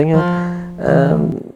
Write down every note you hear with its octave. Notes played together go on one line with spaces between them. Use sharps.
F3
E3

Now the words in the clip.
ting. Uh,